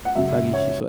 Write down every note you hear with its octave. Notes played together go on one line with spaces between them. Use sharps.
F#5
F#2 C#3 F#3 E5
C#5